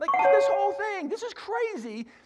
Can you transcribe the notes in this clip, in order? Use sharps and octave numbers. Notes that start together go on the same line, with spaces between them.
C#6
F#5
A5
C#5